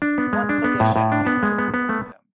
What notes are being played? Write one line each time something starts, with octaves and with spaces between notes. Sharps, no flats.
D4
B3
G#3
D4
B3
A2
A2
D4
B3
G#3
B3
B3
A3